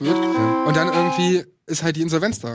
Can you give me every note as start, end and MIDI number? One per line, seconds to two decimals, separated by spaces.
0.05 0.31 54
0.05 0.65 64
0.34 1.41 60
0.93 1.26 80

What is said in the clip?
wird Ja. und dann irgendwie ist halt die Insolvenz da.